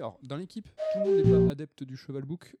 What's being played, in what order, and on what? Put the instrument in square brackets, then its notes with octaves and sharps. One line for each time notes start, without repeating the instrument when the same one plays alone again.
[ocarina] D#5
G4
[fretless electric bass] A#1 [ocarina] G4